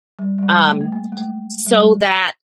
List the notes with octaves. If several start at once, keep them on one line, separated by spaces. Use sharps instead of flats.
G3
G3
G#3
A3
A3
A#3
G#3
A3
G3
G3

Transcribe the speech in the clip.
um so that